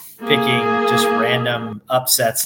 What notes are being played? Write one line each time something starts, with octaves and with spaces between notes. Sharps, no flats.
A#3 G#4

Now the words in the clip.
picking just random upsets.